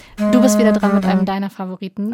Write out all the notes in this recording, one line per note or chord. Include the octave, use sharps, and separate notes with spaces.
G#3
G3
F#3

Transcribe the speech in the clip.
Du bist wieder dran mit einem deiner Favoriten.